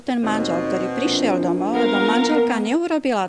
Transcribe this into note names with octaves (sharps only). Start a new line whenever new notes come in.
D#2 B2 C4
A#1
F3 A#3 B3 F#4 A#4 F5